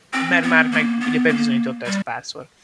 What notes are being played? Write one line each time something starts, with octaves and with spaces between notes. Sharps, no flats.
C4
B3
A#3
B3
A#3
G3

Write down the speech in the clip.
mert már meg ugye bebizonyította ezt párszor.